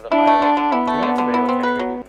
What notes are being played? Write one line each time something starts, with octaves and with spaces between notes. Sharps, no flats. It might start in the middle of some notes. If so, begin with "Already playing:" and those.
D4 E4
A3
D3 D4
D3
B3 E4
A3
D3
D3
E4
C4
B4
F#3